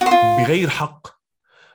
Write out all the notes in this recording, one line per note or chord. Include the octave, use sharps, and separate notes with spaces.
F#4
C5
F4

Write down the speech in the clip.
بغير حق